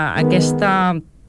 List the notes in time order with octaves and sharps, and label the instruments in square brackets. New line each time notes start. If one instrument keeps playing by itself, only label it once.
[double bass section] D#3 G#3 B3